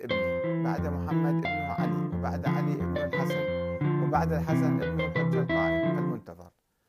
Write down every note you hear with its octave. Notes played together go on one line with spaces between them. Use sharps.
F2 C5
E3
F2
E3
F2 F5
D3 F3
F2
D3 F3
F2
D5
D3 F3 B4
C5
F2
D3 F3
E2
C3 E3
E2 B4
C5
C3 E3 B4
G4
E2 E4
D3 F3